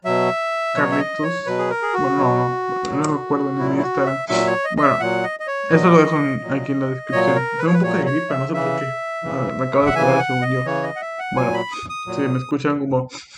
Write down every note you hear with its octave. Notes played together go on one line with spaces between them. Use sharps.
B2 F#3 E5
B2 F#3 C#5
E5
D#5
C#5
B2 F#3 B4
G#4
A#4
G#4
F#4
B2 F#3
A#2 F#3
A#2 F#3 E4
E4
F#4
E5
A#2 F#3 E5
C#5
D#5
D#5
E5
A#2 F#3 F#5
D#5
D#5
C#5
A#2 F#3 D#5
A#2 F#3
A#2 F#3 C#5
A#4
B4
C#5
B4
A#2 F#3 C#5
C#5
E5
C#3 E3 E5
C#3 E3
F#5
C#3 E3 G#5
F#5
D#5
C#3 E3 C#5
D#5
F#5
E5
F#5
A#2 F#3 G#5
B5
D#6
D#6
A#2 F#3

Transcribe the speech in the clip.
Carlitos. Bueno, no, no, no me acuerdo ni mi Instagram. Bueno, eso lo dejo aquí en la descripción. Tengo un poco de gripa, no sé por qué. Me acabo de curar según yo. Bueno, si me escuchan como